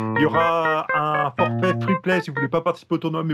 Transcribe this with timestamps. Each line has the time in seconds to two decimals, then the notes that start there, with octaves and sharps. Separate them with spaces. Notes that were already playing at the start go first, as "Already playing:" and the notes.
Already playing: A2
0.16 A#4
0.34 A#4
0.40 C5
0.65 A#4
0.89 C5
1.14 C#5
1.38 A#2 D#5
1.63 C#5
1.88 C5
2.12 A4
2.37 A#4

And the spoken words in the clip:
Il y aura un forfait free play si vous voulez pas participer au tournoi, mais